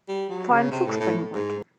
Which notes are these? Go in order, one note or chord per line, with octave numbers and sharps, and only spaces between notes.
G3
F#3
C#3
C3
A2
A2
G#2